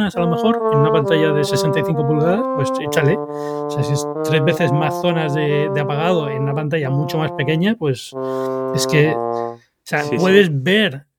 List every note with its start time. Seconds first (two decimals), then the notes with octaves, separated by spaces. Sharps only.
0.15 A#3
0.60 A3
1.04 G3
1.48 G3
1.93 A#3
2.37 C4
2.81 D3
3.26 D3
4.15 D#3
4.59 F3
5.04 F3
5.48 G3
5.92 A3
6.81 F3
8.15 C3
9.03 A#2
9.92 D3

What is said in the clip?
a lo mejor en una pantalla de 65 pulgadas, pues échale. O sea, si es tres veces más zonas de, apagado en una pantalla mucho más pequeña, pues es que, o sea, puedes ver